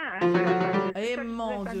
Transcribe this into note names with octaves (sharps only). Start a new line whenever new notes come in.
F3 F4
F#3 F#4
F#3 F#4
F#3 F#4
G3 G4